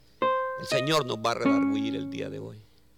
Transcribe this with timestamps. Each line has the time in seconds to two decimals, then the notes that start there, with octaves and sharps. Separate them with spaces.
0.22 C5
0.72 D#5
1.45 C#4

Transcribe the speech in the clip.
El Señor nos va a redarguir el día de hoy.